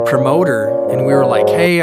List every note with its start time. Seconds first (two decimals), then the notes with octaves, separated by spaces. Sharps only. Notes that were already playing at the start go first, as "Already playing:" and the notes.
Already playing: A#2
0.14 C#4
0.38 C#4
0.63 A#2
0.86 G#2
1.10 F#3
1.34 G#2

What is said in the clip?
promoter, and we were like, "Hey,